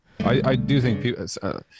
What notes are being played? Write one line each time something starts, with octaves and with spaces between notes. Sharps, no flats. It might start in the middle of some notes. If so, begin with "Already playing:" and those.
B1 D3 G3 A3
G2 C#3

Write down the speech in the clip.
I, I do think people uh,